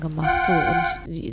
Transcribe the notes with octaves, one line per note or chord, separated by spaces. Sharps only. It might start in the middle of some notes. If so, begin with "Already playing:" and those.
F4 F#5 G5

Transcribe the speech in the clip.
gemacht. So, und die,